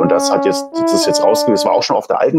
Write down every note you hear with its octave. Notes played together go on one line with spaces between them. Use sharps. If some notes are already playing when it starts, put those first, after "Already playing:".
Already playing: C#4
E4
D4